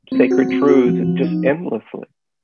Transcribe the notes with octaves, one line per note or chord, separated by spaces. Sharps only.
C4
F#4
C4
F#4
F3
F3
D#4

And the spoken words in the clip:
sacred truths just endlessly.